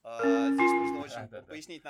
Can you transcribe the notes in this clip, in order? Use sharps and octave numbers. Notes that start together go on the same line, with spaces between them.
C#4 A#4
F4 G#5